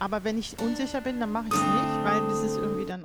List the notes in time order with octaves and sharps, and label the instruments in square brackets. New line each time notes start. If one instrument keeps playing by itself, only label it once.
[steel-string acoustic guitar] D4
[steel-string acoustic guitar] D3 A3 C4 [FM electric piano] D#6